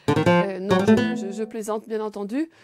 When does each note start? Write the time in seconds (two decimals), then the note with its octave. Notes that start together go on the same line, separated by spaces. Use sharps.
0.08 D3
0.16 D#3
0.26 F3
0.71 F#3
0.79 G3
0.88 A3
0.97 B3